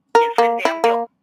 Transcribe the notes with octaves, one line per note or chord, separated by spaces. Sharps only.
A#4
A#3
E4
A#3